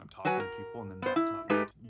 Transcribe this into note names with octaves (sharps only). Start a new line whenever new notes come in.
F#3 F#4 B4 G#5
A#4
B3 C5
E4
G#3 A3 D#4 G4 B4